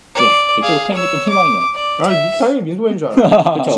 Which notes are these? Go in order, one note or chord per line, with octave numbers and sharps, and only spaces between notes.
D5
G#4 F5
C#5 E6
D6
D5
E5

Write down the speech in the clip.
예. 개인적으로 팬인데 좀 실망이네요. 아 미- 당연히 민소매인 줄 알았는데 그쵸.